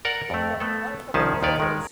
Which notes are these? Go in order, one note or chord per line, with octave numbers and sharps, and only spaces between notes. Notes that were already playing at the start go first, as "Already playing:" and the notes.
A#4 D5 F#5
F2 A3
A3 B3 A4
C2 D#3 F3 C#4 G#4 A5
D#2 D#3 B4 C#5 D5
D#3 G#3